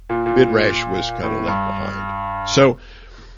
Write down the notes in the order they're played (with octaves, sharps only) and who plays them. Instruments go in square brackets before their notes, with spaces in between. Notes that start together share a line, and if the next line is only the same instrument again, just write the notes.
[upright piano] A#2
A#2
A2
G2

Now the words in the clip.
Midrash was kind of left behind. So